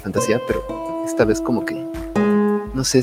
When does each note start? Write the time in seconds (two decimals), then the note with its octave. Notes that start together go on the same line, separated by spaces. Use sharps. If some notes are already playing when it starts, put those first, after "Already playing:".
0.17 C5
0.69 E4
2.15 G#3